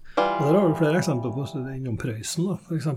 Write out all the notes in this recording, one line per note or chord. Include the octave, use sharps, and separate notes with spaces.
E3 G3 F4